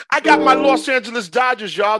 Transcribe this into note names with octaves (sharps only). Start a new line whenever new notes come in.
G3 D#4 A4 A#4